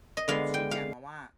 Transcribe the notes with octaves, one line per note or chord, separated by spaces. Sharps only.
D#5
D3 G#3 B3 F5
G5
F5